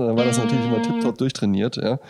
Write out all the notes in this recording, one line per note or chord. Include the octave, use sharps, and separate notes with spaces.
A#3